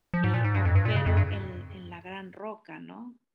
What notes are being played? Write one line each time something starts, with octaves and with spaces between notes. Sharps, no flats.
F3
G#2
A#2
G#2
G2
F2
G2
A#2
C#3
F2
G2